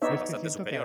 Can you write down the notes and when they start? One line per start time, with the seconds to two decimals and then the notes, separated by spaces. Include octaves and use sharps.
0.02 B3 D#4 C#5 D5 E5